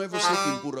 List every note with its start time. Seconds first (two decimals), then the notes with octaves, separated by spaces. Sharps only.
0.13 G#3
0.23 F3
0.32 G3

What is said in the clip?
é você que empurra,